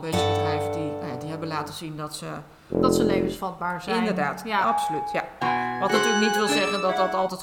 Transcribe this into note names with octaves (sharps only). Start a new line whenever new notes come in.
G2 A4 F#5 G5
F1
G#5
B2 E3 F#5 G#5 C6 C#6
F#4 G#4 C5 F#6 C#7
D4 D5 E6
E4 F#5